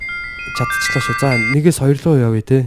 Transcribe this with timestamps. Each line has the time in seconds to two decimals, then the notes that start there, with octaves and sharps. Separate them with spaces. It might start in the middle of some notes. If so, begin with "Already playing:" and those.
Already playing: C7
0.09 F6
0.24 B6
0.39 D#7
0.55 D6
0.70 G6
0.86 B6
1.01 D6
1.17 G6
1.31 C7